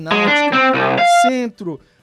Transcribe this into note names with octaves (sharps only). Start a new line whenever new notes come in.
G#3
D4
C4
C2
F5